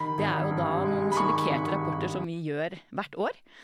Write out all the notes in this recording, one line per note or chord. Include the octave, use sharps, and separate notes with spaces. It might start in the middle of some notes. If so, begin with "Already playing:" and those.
Already playing: D#3 B5
G#1
G2
G#3
B5
D#3 C#6
G#1
G2